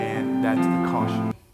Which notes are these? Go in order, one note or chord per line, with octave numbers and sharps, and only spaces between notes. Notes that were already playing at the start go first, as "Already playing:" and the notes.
Already playing: D3 G3 G5
C3
F3
A2